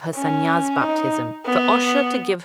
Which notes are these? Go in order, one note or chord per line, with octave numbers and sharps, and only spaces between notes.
C#4
D#4
B3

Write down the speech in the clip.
her sannyas baptism for Osho to give